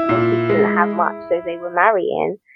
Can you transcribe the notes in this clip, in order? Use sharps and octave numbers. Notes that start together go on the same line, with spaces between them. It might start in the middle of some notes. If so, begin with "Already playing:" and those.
Already playing: E4 E5
A#2
G#3